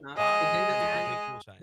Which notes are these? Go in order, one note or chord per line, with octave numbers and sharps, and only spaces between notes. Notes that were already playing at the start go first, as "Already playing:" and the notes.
G#3 D#5